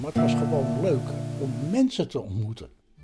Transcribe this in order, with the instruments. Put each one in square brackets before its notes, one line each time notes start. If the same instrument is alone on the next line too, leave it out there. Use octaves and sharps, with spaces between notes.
[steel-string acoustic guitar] A#2 D3 D4 [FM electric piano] A#3 E5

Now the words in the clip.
Maar het was gewoon leuk om mensen te ontmoeten.